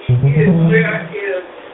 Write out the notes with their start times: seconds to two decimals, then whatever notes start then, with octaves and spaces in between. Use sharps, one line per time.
0.09 B2
0.23 C#3
0.36 D#3
0.46 F#3
0.51 E3